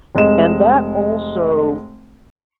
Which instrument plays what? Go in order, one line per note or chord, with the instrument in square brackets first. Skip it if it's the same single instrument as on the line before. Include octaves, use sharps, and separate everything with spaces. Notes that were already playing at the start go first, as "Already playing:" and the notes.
[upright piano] F1 G#3 D#5 E7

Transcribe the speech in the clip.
And that also,